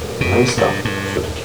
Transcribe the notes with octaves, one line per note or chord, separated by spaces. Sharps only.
B2
G2
G2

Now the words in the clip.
на местах, все-таки